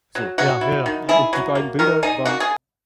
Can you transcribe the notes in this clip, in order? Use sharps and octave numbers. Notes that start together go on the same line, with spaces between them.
F#3
F#3 F#4
E4
D#3
E4 G#4
F#3
A#3
D#3 A#4
D#4 G#4
A#3 F#4
G#4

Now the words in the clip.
So. ja, ja, ja. Und die beiden Bilder waren,